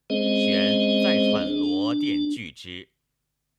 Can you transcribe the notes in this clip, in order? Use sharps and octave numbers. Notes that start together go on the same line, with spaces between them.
G#3 C4 C#4 G#4 C5 D#5
D4